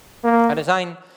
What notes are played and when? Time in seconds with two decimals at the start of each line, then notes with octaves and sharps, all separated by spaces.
0.23 A#3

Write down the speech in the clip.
En er zijn